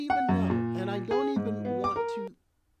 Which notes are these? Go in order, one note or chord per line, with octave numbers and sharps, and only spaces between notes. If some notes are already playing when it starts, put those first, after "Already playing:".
F#5
F#2
A#2
G#4
G#2
B3
D6
A#4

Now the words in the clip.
even know, and I don't even want to